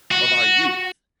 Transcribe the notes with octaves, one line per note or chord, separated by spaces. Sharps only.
F#4